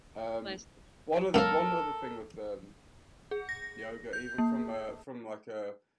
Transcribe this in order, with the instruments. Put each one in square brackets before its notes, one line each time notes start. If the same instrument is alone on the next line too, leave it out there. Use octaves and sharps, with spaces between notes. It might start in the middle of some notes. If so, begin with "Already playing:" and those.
[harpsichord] F#2 A#3 [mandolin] A4 A#4
[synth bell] G#4
A#6
G6
A#3